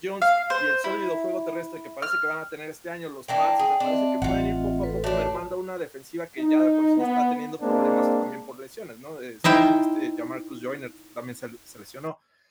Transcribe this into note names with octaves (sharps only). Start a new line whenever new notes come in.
F5
C5
E4
F6
E3 A#3 D4 G5
G#4 G5
C4 D4 D#5 E5
A1 F4 F#5
A4 B4
A3 D4 F#4 C#5 A5
D#4
B3
G#3 A#3 C4 D4
D#4 E4 C5 G5